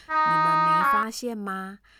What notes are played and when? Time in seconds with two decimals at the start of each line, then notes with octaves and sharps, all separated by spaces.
0.10 D#4
0.82 C#4